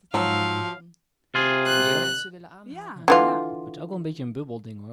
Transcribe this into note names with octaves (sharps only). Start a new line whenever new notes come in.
G#2 F3 F#3 F5 E6
C3 F4 G#4
F#6
D3 E3 F4